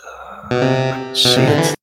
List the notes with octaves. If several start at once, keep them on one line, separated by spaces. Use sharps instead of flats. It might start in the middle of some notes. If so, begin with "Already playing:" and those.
B2
C3
B2
C3
D3
E3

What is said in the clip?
I don't see it.